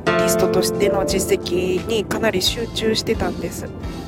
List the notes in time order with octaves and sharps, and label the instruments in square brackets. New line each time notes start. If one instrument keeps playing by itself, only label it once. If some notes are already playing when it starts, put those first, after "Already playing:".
[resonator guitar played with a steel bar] F3 A3